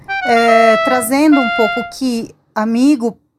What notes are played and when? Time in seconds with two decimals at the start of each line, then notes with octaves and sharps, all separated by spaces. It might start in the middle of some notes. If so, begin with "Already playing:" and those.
0.09 G5
0.22 F#5
0.36 F5
0.48 E5
1.32 F5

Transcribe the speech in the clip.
é, trazendo um pouco que amigo